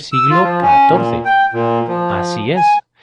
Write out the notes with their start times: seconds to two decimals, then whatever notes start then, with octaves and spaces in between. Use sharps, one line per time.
0.12 E6
0.30 F4
0.43 F3
0.62 C#4
0.90 A#2
1.25 G5
1.53 A#2
1.88 F3
2.56 G#5